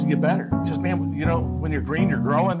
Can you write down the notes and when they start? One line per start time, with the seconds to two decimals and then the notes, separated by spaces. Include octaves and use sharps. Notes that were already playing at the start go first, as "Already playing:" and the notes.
Already playing: D3 F3 A#3 C#4
0.51 G2 E3 A3 C#4
1.24 E2 B2 F#3 B3
1.98 C3 D#3 G3 A#3